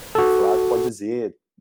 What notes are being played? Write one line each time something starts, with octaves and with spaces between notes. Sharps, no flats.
F#4 A4